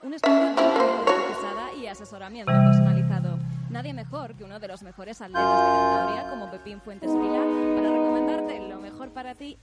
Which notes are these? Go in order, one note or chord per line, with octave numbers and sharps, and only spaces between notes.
C#4 E5
F3 E4 G4
A#3 C5
F#4 C#5
C3 E3 G3
F#2 F4 G6
G#3 B3 D#4